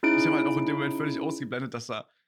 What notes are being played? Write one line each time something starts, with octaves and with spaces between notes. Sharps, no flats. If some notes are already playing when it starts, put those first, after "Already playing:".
C#4 D#4 E4 G#4 D7